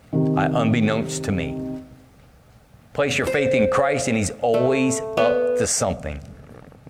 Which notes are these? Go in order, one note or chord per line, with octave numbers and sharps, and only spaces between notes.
C3 D#3
C5
A3
B3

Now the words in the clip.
I, unbeknownst to me. Place your faith in Christ, and He's always up to something.